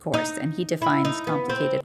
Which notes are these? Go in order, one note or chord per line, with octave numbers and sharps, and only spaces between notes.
D#4
E4
D#4
B3
C4